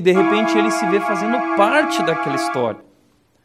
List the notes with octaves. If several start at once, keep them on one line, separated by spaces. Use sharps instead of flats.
E4 F5 G#5 C#6 D6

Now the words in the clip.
de repente ele se vê fazendo parte daquela história.